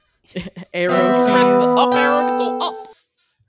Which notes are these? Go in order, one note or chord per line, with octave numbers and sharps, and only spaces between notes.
E3 B3 C4 E5
E3 B4
A4 G5